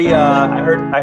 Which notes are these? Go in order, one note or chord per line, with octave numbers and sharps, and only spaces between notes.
C#3 E3 A3 C#5
C#5
B4
G#4